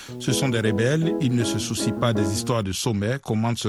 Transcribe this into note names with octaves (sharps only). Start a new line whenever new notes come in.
B2
G#3 B3 E4 G#4
B2
G#3 B3 E4 G#4
B2
G#3 B3 E4 G#4
A#2
G#3 C#4 E4
A#2
G#3 C#4 E4
A#2
G#3 C#4 E4
A#2